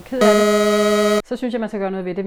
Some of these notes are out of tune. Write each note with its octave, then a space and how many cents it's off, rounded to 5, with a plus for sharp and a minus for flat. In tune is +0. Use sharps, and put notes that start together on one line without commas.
G#3 +0 D#5 +45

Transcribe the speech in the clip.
er ked af det, så synes jeg, man skal gøre noget ved det.